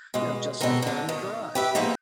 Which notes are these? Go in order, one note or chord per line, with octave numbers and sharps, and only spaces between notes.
B2 G#3
B2 D#3 G#3 C4 A4 A#4
D3 D4
D#3
G4 B4 E5
F3 G#3 A#3 B3 D#4